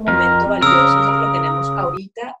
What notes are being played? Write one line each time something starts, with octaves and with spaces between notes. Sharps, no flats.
F2 A#4
C#3 A#4 D#6 E6